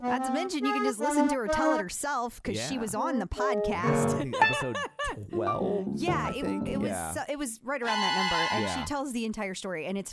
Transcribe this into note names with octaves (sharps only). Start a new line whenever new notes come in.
B3
C4
G#4
D4
D#4
C4
G#4 D#5
B1 D3 A#3 G#4 C#6
A5
F4
D6
F#3
C#2
D#2
E6
D4
F1
G#2
G#5 A5 B5 C6 F#6